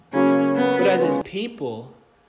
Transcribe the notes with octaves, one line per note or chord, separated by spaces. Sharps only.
C#3 F#3 A#3 C#4
B3
G#3 C#4 F4 B4